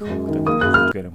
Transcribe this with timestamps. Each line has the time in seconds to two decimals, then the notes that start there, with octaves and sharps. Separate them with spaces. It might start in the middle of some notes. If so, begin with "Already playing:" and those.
Already playing: G#3
0.10 F#2
0.28 D#3
0.47 A#3 D#6
0.61 F#2 F#6
0.74 F6